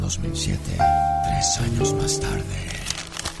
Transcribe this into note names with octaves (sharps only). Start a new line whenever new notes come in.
D2 E3
D2 F5 G5
A#2
D3 G4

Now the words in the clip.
2007, tres años más tarde,